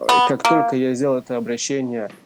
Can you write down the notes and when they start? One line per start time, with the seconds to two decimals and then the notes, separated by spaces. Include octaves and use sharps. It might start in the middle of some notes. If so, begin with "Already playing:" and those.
0.09 B3
0.45 A#3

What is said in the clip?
как только я сделал это обращение,